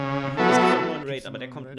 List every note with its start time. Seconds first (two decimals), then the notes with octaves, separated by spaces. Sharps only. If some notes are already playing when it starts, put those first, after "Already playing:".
Already playing: C#3
0.37 F#3 B3 E4 A4